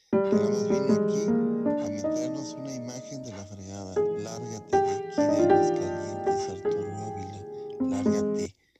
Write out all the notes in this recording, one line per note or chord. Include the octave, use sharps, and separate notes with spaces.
G3
G#3
G3
G#3
A#3
D4
D#4
G#4
G4
D4
D#4
F4
G4
G4
G#4
C4
G#3